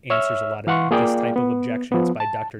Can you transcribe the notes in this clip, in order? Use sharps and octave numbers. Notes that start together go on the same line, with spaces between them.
C#5 E5 E6 F6
E3 F5 F#5 C6 C#6
A#3 F4 G#4 D5 F5 G5
B3
F3 B3
A5